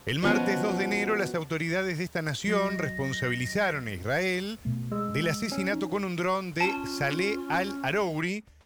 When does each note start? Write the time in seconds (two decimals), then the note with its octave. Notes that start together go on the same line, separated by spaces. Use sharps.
0.23 B2 F3 C#4 F#4
2.47 F#3 D#5 A#6
4.65 B2 A3
4.92 G#3 E6
5.52 C#4
5.72 D#4
6.60 C#4 F4 A5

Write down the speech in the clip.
El martes 2 de enero, las autoridades de esta nación responsabilizaron a Israel del asesinato con un dron de Saleh al-Arouri,